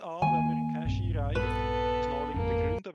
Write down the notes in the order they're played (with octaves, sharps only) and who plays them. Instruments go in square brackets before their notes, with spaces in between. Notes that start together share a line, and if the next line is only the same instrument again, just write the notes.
[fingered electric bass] D#3 A#3 [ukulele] G#5
[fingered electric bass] A#1 G2 C4
[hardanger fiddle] B3 A4 [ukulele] B4
[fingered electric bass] G#1 F2 C#4 [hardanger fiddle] A#3